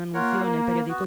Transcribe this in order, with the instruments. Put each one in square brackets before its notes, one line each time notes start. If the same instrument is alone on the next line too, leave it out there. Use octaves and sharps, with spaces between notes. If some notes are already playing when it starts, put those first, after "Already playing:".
[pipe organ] A#3 [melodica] F4 A#4 C#5 F#5
[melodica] B3 F#4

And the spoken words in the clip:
anuncio en el periódico